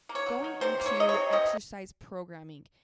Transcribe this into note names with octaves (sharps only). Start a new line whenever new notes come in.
A#3
C#5
F#3
D#3
C3 C5
A#3
C#5
F#3 D#5
C#5
C3
C3 D#5